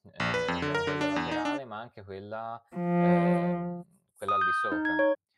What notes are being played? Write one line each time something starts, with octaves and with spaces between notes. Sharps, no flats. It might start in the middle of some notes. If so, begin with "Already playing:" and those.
A#1
B4
F2
D3
A#4
D3
D4
E2
D#4
D4
F3
D#6
G6
D#4
G#6
C#5